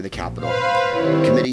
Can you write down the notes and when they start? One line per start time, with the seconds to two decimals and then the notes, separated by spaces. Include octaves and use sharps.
0.11 A#1
0.43 B4 C5 F5
0.96 D#3 G3 C4 E4 C#5